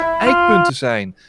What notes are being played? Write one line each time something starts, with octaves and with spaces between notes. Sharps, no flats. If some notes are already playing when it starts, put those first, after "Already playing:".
Already playing: E4
F4